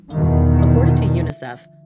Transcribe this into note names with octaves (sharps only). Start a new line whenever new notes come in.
E2 B2 D#3